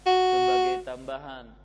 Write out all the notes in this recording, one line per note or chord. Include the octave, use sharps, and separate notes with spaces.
F#4